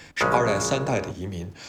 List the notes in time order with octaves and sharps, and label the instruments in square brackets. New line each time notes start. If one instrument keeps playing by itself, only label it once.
[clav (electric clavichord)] A#1 C#3 F#3 G#3 C#4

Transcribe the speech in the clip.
是二代、三代的移民。